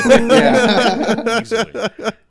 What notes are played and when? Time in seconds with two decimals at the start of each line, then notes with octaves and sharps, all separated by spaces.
0.05 A#3
0.35 A3
0.49 A#3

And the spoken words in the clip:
Yeah. easily.